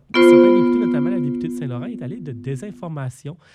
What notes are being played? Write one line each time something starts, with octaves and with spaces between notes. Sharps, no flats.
B3 F4 C5